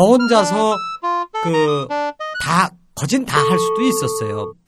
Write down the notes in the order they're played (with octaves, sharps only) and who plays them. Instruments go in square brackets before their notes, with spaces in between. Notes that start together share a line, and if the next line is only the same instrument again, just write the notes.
[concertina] F6
D4
E6
F4
A4
A#5
D#6
D4
D#5
F#6
[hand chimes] A4 C#6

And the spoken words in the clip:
혼자서 그다 거진 다할 수도 있었어요.